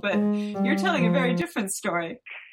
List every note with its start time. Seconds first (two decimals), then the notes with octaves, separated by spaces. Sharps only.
0.12 G#3
0.55 G3
0.97 F3